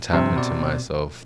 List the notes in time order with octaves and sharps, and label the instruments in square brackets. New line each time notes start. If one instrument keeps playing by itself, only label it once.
[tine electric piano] G2 F3 [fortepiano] C3
[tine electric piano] B2 D5